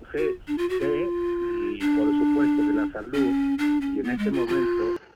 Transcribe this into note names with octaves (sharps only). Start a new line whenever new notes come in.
F#4
D4
F4
F#4
F4
D4
C#4
D4
C#4
B3
G#3
F4
F4